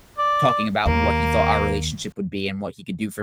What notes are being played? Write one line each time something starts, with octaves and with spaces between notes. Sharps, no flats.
D5
D#2 A#3